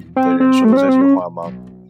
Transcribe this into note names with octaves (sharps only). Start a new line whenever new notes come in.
C4
C4
A3
C4
C#4
C4
C#4